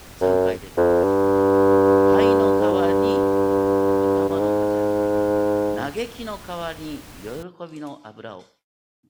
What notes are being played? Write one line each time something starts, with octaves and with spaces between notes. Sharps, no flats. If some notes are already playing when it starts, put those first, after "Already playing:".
F#2
F2
G2
G#2
G2
G2
G#2